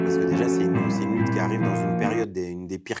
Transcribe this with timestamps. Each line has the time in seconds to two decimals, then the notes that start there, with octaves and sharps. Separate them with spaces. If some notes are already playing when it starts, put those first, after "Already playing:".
Already playing: F3 A3 C#4 F#4 A4
0.31 F3 A3 C#4 F#4 A4
0.74 A#2 G3 C4 E4
1.17 A#2 G3 C4 E4
1.61 F3 A#3 D#4
2.04 F3 A#3 D#4